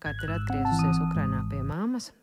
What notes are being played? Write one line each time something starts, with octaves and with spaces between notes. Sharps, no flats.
G#1 G#6
F#6
G#2 E6
C4 F#5
A5
E3
D#6
G#1
G#2
G#1